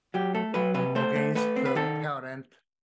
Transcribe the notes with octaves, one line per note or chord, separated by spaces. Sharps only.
F#3 G4
A3 A4
F#3 B4
C3 B4
A3 C5
A3
A3 B4
C4
B4
D#3 A4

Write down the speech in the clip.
against the parent